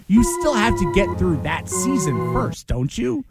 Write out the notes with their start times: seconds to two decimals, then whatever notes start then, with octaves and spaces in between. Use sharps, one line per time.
0.17 F4 B5
0.59 G#2
1.01 F2 G#2
1.72 F#3 F#4 C6
2.11 A#2 E3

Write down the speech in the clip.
You still have to get through that season first, don't you?